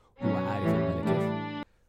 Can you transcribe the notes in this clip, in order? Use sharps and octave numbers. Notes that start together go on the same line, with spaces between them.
B2 F#3 C#4
A2 E3 G3
A2 E3 G3 D4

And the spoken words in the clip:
هو عارف يعملها كيف.